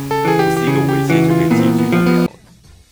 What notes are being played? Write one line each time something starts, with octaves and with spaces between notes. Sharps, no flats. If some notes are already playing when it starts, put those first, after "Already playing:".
Already playing: C#3
A4
E3 G#4
G4
G4
C#3 G#4
G4
E3 F#4
F4
A#2 B3
C4
B3
B3
F3
B3